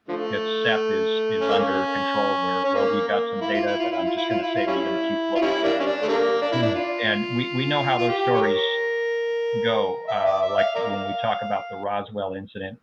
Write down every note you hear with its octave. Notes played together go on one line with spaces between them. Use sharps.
D3 F3 A3
C#4
A#3
C#4
C#4
A#3
A#3
E4
F4
E4
F4
E4
F4
E4
F4
E4
F4
G3 C#4 E4
F4
G3 C#4 E4
G3 A#3 D4
C#4
D4
A3
D3 G3 A#3
D4
E4
D4
F4
F4
G4
C#5
A#4
E5
D5
E5
F5
A#4 D5 F5